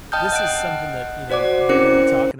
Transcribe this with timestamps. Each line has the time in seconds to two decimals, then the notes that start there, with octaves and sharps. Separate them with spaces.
0.12 D#5 G5 A5 D#6 F6 G6
0.32 D#5 F#5 F#6 D7
1.30 F#4 C5 D5 F#5 D6
1.69 C4 C#4 E4 A#4 C5 C#7